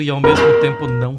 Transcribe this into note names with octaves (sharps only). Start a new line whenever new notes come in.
A#4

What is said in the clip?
e ao mesmo tempo não